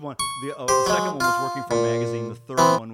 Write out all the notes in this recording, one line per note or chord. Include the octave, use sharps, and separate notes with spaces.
C#6
G4 C5
F#3 G#3
F4 F5
A#2
E3 B3 C4